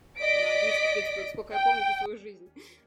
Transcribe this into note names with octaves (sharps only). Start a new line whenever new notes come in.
D5 D#5 B6 D7
G5